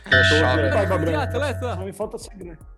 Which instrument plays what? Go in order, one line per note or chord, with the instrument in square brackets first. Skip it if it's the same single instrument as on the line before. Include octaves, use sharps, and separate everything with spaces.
[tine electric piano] F#2 E5 F#6 G6 A6 A#6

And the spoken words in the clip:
Ele é jovem. vendo. Barba De branca. atleta. Só me falta segredo.